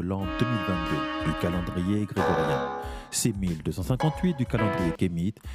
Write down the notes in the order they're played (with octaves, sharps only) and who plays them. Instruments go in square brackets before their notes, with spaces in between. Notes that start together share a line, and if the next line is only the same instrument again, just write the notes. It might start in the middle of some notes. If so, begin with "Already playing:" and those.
[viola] C#4 D#4
[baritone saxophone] C#2 [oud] B3 B4 D5
[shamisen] C#5 G#5 B5
[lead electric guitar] E3 B3 [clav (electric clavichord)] E4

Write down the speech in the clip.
l'an 2022 du calendrier grégorien, 6258 du calendrier kémite